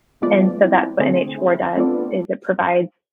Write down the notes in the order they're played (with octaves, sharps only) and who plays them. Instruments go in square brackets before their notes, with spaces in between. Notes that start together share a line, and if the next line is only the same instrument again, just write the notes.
[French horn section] F3 A3 [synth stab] G#3 B3 F4 B4 D5
[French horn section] C4 E4
[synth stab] D3 A3 C4 G#4 C5
[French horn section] C4 E4
[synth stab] A3 C4 F4 A4 D5 [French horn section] B3 D4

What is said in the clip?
And so that's what NH4 does is it provides